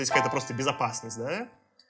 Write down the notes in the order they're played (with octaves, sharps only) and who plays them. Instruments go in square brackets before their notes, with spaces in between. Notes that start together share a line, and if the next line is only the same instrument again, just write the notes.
[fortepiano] E5 G5 A5 C6